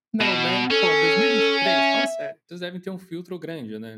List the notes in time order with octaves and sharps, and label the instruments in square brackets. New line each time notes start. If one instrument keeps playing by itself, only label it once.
[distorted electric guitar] B2
[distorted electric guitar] C#4 [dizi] A4
[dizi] E5